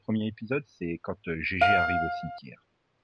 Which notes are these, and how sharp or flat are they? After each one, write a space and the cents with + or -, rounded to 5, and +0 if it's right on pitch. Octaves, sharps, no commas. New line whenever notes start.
F5 +10